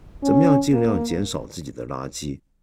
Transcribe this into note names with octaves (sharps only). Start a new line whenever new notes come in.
C#4
A#3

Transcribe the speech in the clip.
怎么样尽量减少自己的垃圾？